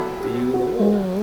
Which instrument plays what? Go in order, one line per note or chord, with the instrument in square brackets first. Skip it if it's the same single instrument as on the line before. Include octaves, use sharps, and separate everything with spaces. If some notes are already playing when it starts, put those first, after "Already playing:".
Already playing: [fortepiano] D3 F#3 B3 E4 A4 [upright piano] F#4
[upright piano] G4
F#4